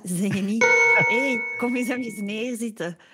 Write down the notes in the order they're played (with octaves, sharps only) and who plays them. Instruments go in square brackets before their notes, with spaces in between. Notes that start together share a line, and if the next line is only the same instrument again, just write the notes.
[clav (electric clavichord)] A#4 B4 [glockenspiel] C#7